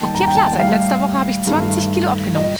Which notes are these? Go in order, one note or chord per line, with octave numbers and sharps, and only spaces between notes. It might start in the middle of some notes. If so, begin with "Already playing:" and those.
Already playing: D#2 D#3 G3 D#5 G5 A5
A#5
G5
A5
G5
A2 G3 F5
G2 D#3 A3
A#2 G3 D#5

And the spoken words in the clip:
ja klar, seit letzter Woche habe ich 20 Kilo abgenommen.